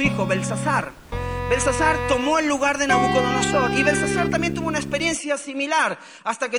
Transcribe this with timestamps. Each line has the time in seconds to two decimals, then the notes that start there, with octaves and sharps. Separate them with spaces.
0.05 C3 G3 A#3 C#4
1.13 F1 B3
2.89 C#2 G4 F#5 C#6